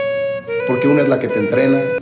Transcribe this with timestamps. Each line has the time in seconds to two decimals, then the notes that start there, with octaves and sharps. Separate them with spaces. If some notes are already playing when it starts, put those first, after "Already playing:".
Already playing: C#5
0.47 A#4
0.60 B4
1.29 B4
1.41 A#4
1.52 B4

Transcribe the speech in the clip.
porque una es la que te entrena,